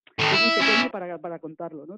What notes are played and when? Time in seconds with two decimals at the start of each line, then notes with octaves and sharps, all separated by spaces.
0.19 A2 D#3
0.33 E4
0.60 C#4 E4